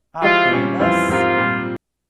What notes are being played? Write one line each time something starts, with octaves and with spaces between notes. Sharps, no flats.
F3 G#3 E4 F4 G4
A#2 G3 C#4
F2 E3 G3 C4 E4 F4
G#2 F3 C4 F4 G4 A#4
A#2 G3 C4